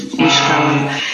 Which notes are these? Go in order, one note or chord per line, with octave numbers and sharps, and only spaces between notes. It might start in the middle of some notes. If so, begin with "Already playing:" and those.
C#3 A4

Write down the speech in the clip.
o Scala